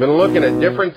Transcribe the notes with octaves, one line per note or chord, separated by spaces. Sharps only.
B2 D#4